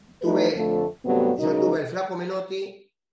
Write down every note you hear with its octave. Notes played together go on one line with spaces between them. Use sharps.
E3 G3 A3 D#4 B4
F2 D3 F3 A3
G2 C3 F#3 A3 B3
C#3 F#3 G#3 D#4 A#4 D#5